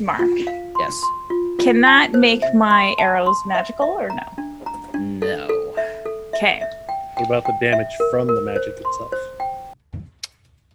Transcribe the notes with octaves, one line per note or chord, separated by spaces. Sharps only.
F4
F5
C6
C6
F4
F4
A5
C5
E5
C6
A5
C6
E5
E5
A#5
D4
A#5
D4
A4
A4
E5
A4
E5
E5
G5
G5
G5
E5
A#4
A#4
C5
C6
C5
G5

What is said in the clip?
Mark. yes. Can that make my arrows magical or no? No. Okay. What about the damage from the magic itself?